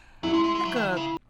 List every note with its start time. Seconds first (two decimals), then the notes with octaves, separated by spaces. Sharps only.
0.23 F#3 E4
0.34 G#3
0.44 G#3
0.55 G#3
0.65 F#3
0.76 D#3
0.97 C#3